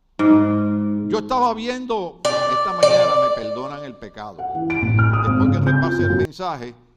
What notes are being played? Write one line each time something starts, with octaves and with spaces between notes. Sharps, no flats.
G#2
D5
D5
F#5
E3
D7
A1
F6
D#6
G#1
C#3
G6
F4
G1
F#2